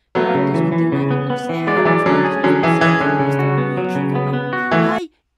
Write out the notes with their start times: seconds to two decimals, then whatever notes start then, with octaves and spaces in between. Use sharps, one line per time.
0.15 F#3 A3 B3
0.35 C#3
0.54 E3
0.72 E3
0.92 C#3
1.11 B3
1.30 B3
1.49 E3
1.67 G#3 D5
1.77 F#3
1.85 E3 G#3 D5
2.06 D3 F#3 C#4
2.24 G#4
2.44 D3 F#3 C#4
2.63 E3 G#4
2.81 E3 G#4
3.00 D3 C#4
3.20 C#3
3.39 F#4
3.58 B3
3.77 F#3
3.95 C#3
4.15 B3
4.33 B3
4.53 F#4
4.71 E3 A3